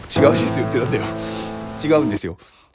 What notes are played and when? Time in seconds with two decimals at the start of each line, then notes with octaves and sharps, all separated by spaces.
0.16 A2 E3 C4
1.85 D#4